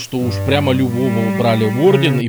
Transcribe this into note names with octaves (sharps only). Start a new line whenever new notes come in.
G2
G3
C#3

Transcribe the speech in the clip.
что уж прямо любого брали в орден и